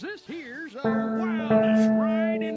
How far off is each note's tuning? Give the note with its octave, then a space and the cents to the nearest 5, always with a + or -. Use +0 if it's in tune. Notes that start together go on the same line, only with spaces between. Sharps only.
A3 +10
A3 -15